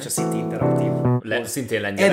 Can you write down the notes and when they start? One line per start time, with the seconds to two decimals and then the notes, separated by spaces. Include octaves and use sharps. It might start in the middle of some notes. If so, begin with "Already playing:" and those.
0.18 E3 A3 C4 F#4
0.61 C3 E3 A3 D4 F#4
1.05 B2